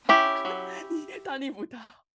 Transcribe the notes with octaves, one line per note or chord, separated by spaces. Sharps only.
C#4 E4 G4
F#3